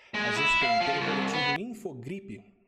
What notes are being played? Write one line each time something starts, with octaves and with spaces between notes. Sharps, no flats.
G#3
E4
F5
F3
C2
B3